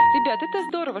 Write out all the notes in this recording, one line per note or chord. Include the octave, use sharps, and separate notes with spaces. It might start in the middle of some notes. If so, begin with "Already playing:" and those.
Already playing: A#5